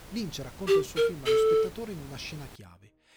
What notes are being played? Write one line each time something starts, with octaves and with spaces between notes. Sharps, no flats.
G4
A#4
A4